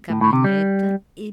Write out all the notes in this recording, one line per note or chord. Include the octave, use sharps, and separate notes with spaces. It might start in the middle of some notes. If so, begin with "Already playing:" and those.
A2
A2
C3
G3